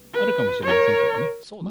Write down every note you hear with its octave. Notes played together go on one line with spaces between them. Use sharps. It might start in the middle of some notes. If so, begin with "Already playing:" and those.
B4
A#4 C#5